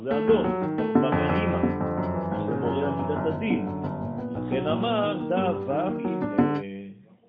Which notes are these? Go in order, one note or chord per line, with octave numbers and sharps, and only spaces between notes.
A3
D#2
F#3
D#3
A3
D3
F2
F2
G3
D3
F2
F#2
E3
G#1
C#3
F#2
E3
F#2
G1
G1
D3
F#2
G1
A#2
B3
B1
F#3
A#2
B3
D#3
A#3
G2
G3
D#3
A#3
F#3
D4
D3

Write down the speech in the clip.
זה אדום, זה כבר בא מהאימא, שזה מורה על מידת הדין. לכן אמר דה ו' עם ה',